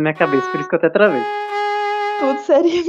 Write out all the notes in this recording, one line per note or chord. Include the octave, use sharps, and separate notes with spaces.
F#4
G#4
G#4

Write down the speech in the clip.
minha cabeça, por isso que eu até travei. Tudo seria